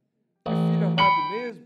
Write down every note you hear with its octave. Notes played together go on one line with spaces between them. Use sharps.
A1
G5 B5 C#7 F#7